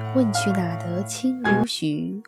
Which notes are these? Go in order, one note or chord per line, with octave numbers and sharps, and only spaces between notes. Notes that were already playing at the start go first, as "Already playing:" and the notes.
Already playing: A2
F5 F6
B2 G#3 G#5 G#6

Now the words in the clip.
“问渠哪得清如许？